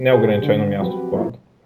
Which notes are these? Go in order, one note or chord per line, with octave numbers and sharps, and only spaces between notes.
G4 G#4 C5 G6
D3
F3 F#3 C4 F#4 G4 B4
F#3 A3 A#3 E4 F4